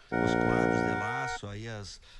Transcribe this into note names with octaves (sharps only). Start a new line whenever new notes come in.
A#1 A#4 F#5